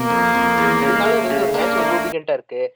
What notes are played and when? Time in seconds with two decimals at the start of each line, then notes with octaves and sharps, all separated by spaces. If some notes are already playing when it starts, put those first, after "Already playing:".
Already playing: A#3
0.10 F2
0.35 F2
0.58 E2
0.82 C#3
1.05 A3
1.30 C#3
1.54 A#3 D4
1.78 A3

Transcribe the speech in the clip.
இருந்தாலும் அது வந்து ஒரு நேச்சுரல் லூப்ரிகண்டா இருக்கு.